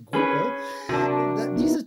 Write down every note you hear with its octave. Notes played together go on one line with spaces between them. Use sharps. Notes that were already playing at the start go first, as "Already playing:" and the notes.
C#4 G#4 B4
C3 D4 F#4 A#4
B3 D#4 E4